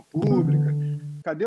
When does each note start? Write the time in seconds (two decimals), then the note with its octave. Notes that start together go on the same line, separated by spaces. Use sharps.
0.16 D#3
0.23 C#3
0.30 B3
0.38 E3
0.45 D3